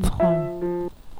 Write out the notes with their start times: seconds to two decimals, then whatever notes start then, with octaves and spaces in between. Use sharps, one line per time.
0.20 F3 E5
0.61 F3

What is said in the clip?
נכון.